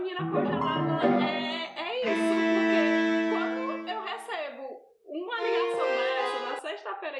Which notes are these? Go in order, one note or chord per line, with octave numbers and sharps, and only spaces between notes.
E3
G#3 B3 D4
F1 G#5
C6
D3 E4
G3 B3 F4 G4 B4 F5
A3 E4
F4 A#4
G4 C5
G#4 B4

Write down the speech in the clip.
Nina congelada é, é isso, porque quando eu recebo uma ligação dessa na sexta-feira